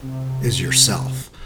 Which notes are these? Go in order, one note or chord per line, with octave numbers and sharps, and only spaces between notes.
C3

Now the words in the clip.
is yourself